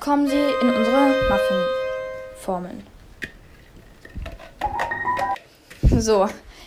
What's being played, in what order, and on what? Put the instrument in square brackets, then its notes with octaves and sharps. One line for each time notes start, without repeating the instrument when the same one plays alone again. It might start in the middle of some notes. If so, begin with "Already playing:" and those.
[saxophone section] C5 D#5
[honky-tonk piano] G#5
A#5
A#6
B5
G5